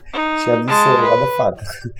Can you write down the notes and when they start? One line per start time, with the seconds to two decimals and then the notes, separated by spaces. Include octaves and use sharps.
0.13 D#4
0.67 G#3 A5
1.02 B4